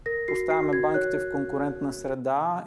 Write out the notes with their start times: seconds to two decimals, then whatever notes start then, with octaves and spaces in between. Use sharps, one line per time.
0.06 A#4 A#6
0.28 F#4 C7
0.50 F#4 C7
0.72 F#4 G#6
0.94 C#5 F#6